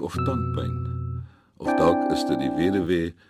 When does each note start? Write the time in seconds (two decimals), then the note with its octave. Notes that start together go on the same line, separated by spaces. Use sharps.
0.14 F2 B2 E6
1.66 C4 D4 E4 D5 G5 G#5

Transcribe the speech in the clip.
of tandpyn of dalk is dit die weduwee